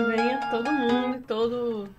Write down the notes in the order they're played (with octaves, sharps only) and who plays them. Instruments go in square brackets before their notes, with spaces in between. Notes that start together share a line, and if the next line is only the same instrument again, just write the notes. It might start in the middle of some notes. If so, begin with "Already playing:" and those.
Already playing: [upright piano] A#3 [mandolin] F5
[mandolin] G#5
F5
G#5
[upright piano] B3 [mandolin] G#4